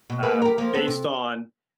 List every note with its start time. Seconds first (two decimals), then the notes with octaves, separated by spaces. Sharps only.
0.10 B2
0.23 A#3 G#4 B4
0.42 G4 A#4
0.58 F3 A#3
0.74 B3 A4
0.88 C3